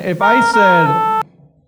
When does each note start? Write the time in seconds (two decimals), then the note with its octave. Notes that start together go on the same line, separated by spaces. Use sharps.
0.22 A#4
0.54 A#4
0.86 A4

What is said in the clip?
If I said,